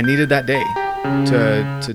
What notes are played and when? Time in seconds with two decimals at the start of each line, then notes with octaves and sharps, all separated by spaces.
0.04 G6
0.55 A#5
0.76 G4
1.04 C#3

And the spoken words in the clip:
needed that day to to